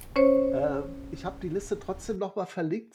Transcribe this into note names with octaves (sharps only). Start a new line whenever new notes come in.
C#4 C5 C#5